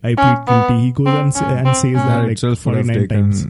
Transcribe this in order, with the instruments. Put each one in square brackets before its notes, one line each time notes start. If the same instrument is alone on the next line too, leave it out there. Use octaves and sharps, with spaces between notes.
[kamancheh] C#4
B3
C4
C#4
C4
C#4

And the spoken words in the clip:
I plead guilty. He goes and and says that, That like itself would have 49 taken times.